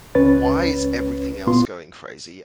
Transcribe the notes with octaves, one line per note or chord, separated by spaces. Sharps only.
C#2 C#4 B4 C#5 A6
A#2 B3 F4 C6